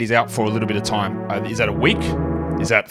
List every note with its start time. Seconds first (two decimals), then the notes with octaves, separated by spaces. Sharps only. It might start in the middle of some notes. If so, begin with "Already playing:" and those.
0.15 A2 F#3 G#4
0.47 B4
0.82 B4
1.47 D#2 C#3 E3 B4
1.80 A4
2.13 G#4